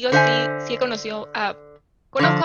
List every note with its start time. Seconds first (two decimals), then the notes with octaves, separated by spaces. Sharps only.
0.12 D3 C5 E5 G#5
2.19 D3 F3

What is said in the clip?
yo sí, sí he conocido a, conozco